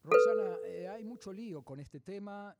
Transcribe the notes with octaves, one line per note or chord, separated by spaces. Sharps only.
A4 B4